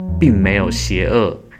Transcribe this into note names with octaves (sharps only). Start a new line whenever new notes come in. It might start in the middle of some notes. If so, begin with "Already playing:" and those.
Already playing: F#3
E2
A#1 G#3
A#3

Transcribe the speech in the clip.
并没有邪恶，